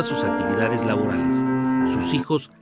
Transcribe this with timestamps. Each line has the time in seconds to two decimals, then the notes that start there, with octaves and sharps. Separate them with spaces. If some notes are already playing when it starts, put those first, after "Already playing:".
Already playing: A#3
0.10 D4
0.27 A#3
0.44 A#2
0.62 A#2
0.79 C3
0.96 C3
1.12 C3
1.30 C3
1.46 C3
1.64 C3
1.81 F2
1.97 F2